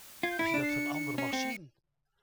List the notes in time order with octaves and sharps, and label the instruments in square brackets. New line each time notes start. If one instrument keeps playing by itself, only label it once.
[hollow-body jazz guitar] F4 [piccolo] G#6
[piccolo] G6
[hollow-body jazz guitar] E4 [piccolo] G#6
[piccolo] D7
[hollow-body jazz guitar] D4
[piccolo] C7
C#7
C#7
[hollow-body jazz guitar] C#4 [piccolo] C#7
[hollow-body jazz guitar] C4